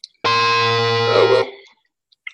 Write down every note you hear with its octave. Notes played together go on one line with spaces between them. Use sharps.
A#4 C6